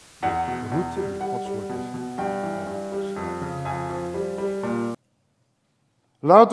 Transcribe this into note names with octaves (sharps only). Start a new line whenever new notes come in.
E2 F#5
B2
E2
G3
G3 F#5
G3
B2
B2
G2 G5
E3
G2
G3
F2
C#3
F2 G#5
F3
G3
G3
A#2